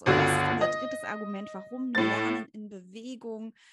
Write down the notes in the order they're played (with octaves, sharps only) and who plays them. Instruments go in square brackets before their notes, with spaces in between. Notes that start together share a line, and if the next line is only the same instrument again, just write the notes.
[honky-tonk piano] G1 C#2 D3 F#4
D#5
A2 A6